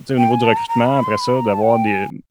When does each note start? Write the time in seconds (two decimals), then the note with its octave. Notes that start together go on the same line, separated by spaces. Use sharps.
0.18 G5
0.31 G#5
0.44 A5
0.57 A#5
0.69 A#5
0.86 B5
1.03 C6
1.20 B5
1.37 A#5
1.54 A5
1.62 F#5
1.70 G5
1.87 G#5